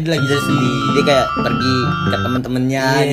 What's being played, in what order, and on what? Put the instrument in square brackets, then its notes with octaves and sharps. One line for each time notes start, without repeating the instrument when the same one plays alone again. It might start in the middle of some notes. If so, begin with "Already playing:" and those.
[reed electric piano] A2 [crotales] F6
[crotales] D6
[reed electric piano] G3 C4 E4
[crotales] E6
[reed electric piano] C3 [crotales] F6
[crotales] E6
[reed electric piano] F3 A3 C4
[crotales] F6
[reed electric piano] D2 [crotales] E6
[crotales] D6
[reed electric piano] D3 A3 C4
[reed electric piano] G2 [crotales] G6
[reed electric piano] D3 F3
[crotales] F6
[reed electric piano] G2 [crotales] G6